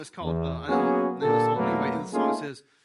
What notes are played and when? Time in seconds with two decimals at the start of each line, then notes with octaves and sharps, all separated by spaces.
0.22 E2
0.68 F#3 A#3 B3 C#4 F#4 G#4
1.22 A#2 D3 G4 A4
1.56 F2 B2 F#3 A3 A#3 B4
2.12 A3 A#3 C#4 D#4 F4 G#4